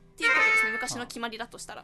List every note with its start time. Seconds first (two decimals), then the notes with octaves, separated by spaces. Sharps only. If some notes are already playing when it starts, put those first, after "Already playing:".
0.23 A#4
0.28 C5
0.34 D#4
0.39 A4